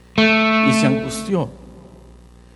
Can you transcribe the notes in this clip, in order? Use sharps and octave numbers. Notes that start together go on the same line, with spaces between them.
A3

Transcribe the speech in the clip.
y se angustió.